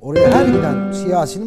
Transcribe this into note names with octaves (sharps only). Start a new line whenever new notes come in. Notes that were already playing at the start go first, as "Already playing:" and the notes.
C5
B3
F4
B3
G3